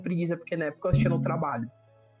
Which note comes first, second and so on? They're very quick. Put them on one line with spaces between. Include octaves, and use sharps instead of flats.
C#3 A3 A#3 C4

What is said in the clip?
preguiça, porque na época eu assistia no trabalho.